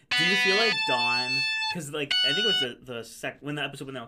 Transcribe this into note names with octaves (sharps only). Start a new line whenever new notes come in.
B3
A5
F#5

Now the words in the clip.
Do you feel like Dawn? Because like I think it was the the sec when the episode when they all